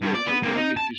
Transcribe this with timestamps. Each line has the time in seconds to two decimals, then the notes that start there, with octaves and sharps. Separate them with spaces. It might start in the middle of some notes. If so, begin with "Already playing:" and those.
0.02 G2
0.14 D5
0.27 B3
0.43 A#3 C4
0.56 D#4
0.77 A5